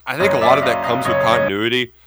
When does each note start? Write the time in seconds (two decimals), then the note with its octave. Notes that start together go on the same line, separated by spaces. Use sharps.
0.20 F#1 F#2 C#3 C#5 D#5
0.41 D5 E5
0.62 D#5 F5
0.84 D#5 F5
1.05 F#1 F#2 C#3 C#5 D#5
1.33 C#5 D#5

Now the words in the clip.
I think a lot of that comes with continuity.